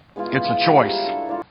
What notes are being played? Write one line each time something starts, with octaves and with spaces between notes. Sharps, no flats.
G#3 B3 E4 F4
D#5
G3 A#4 E5 F5
E4 F#4
D4 A4 E5
F4 D5 A#5